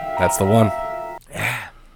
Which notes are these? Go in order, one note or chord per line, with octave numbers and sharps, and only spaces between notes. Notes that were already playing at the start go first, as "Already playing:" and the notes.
Already playing: E5 F5 G5
A#5
E5